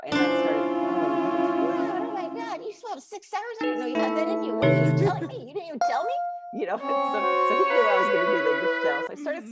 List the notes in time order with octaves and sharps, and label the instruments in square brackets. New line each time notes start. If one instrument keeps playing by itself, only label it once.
[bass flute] C#4 [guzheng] D4 C5 [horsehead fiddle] E4 F4
[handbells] D#4 B4
[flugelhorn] A3 [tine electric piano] E4 E5
[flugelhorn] A3
[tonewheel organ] C3 D#3 [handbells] G4 C#5
[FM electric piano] F5
[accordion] C4 C#4 [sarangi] C#5
[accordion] F#4 C5 F#5
[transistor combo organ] B4 [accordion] F5 A#5 B5
[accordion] E4